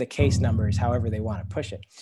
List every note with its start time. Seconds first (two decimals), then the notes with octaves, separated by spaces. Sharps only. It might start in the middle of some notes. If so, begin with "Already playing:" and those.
0.20 F2 G#2 B2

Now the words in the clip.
the case numbers however they want to push it.